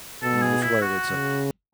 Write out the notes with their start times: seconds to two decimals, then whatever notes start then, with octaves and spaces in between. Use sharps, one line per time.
0.22 B2 A4
0.42 G#4
0.62 E4
0.82 F#4
1.10 C#3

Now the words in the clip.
усваивается